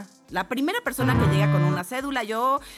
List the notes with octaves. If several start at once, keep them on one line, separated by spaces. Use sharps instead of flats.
C3
A#2
E2
D3